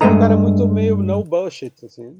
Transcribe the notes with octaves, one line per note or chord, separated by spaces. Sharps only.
G2 F3 G#3 A3 D#5 A#5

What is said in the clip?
fui um cara muito meio no bullshit, assim.